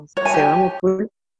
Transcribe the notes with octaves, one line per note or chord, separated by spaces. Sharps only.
C#5
G#5
G4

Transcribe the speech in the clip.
Hein. C'est vraiment cool.